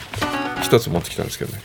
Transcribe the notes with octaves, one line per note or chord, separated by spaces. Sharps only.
B2 D4
C#4
B3
F#3 C#4